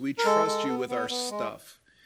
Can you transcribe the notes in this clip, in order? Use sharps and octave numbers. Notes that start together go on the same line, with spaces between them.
A#4
G#3 A4
G#3
B3
B3
B3
G#3